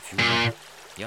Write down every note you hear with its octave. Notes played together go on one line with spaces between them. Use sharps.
A#2